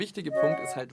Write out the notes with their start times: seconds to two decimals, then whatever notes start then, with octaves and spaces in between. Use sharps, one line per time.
0.31 C#4 F#4 C#5 D#5
0.51 F#5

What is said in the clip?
wichtige Punkt ist halt,